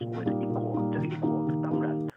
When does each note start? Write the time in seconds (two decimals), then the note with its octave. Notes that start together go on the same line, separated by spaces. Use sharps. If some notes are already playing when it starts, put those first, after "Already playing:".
0.01 A#2
0.26 G3 A#3 D#4
0.50 A#2
0.74 G3 A#3 D#4
0.98 D#3
1.22 A#3 D#4 G4
1.47 D#3
1.71 A#3 D#4 G4